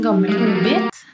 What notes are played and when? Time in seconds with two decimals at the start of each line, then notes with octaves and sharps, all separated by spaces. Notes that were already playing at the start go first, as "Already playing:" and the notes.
Already playing: D#4
0.11 G4
0.28 F#3 G#3
0.37 A#3
0.46 A3 F#4
0.55 A#3
0.64 A3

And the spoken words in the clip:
gammel godbit